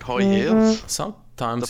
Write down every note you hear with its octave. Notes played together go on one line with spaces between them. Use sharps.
G3
A3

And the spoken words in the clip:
high heels? Sometimes